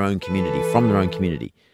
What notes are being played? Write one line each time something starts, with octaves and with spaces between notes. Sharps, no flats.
E3 A4 B4